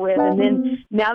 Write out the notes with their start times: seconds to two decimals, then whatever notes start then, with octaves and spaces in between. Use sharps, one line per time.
0.16 D4 B4 D#5 F#5 A5
0.38 B3 C4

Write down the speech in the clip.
with. And then now